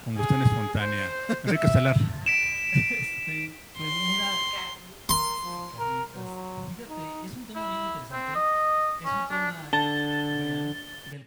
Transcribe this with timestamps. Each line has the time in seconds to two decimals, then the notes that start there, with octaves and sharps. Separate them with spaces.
0.16 G#4
0.80 C5
1.55 E5
2.26 B6 D7 E7
3.78 C6
5.09 A#4 C6
5.43 F3
5.79 A#4
6.16 F#3
6.89 D#4
7.55 E4
8.12 C4
8.35 D#5
9.05 C#4
9.30 D4
9.73 D3 A5 A6 G7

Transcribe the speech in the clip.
combustión espontánea. Enrique Salar. Este, pues mira. Carnitas. Carnitas. Fíjate, es un tema bien interesante. Es un tema real del